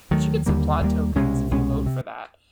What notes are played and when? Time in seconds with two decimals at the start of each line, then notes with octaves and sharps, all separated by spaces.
0.11 D#2 D#3 F#3 A3
0.46 D#2 D3 G3 A#3
0.81 D#2 D3 G3 A#3
1.16 C2 B2 G#3 C#4
1.51 C2 B2 G#3 C#4
1.86 C3